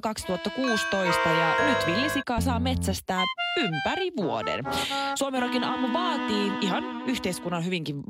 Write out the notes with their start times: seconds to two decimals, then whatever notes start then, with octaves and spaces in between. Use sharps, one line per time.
0.22 E4
0.64 C#6 G6
1.05 E4 A#4 C5 D#6 C#7
1.58 G#1 B4 E5 G#6
2.38 F2
3.17 C6
3.38 F5
3.72 G5
4.20 C#3
4.41 A4
4.64 E2 C3 C#4
4.89 C#4
5.37 B3 D#4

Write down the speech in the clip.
2016 ja nyt villisikaa saa metsästää ympäri vuoden. Suomerokin aamu vaatii ihan yhteiskunnan hyvinkin,